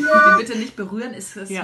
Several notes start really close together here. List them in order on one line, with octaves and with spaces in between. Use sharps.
F#6 D#5 D6